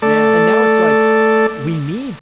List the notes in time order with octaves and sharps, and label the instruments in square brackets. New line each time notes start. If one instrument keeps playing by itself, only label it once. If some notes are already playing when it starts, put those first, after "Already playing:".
[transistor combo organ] A3 A4 D5